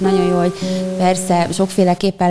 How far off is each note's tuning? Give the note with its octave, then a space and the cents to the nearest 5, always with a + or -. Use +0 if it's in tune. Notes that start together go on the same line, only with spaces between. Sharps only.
G4 -5
F#3 +10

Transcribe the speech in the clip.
nagyon jó, hogy persze sokféleképpen